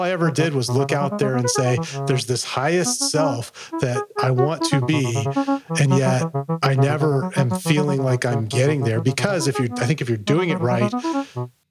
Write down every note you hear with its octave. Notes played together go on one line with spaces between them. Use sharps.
E3
C#3
B2
C#3
C#3
F#3
G#3
G#3
B3
B4
G#4
F#4
E3
C#3
B3
C#4
C#4
E4
G#4
G#4
F#4
E4
C#4
B2
B2
B2
C#3
C#3
C#4
C#4
E3
F#3
F#3
E3
C#3
E3
C#3
C#3
B2
C#3
C#3
F#3
F#3
F#3
E3
F#3
F#3
C#3
B2
C#3
C#3
B2
C#3
E3
C#3
B2
C#3
E4
G#4
B3
G#3
F#3
F#3
E3
F#3
G#3
B3
E4
C#4
B2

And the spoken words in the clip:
I ever did was look out there and say, there's this highest self that I want to be, and yet I never am feeling like I'm getting there because if you're, I think if you're doing it right,